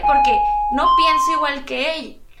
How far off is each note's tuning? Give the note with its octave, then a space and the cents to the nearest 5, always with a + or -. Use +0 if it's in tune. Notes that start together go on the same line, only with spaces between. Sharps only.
G#5 +0
C6 +0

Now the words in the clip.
Porque no pienso igual que él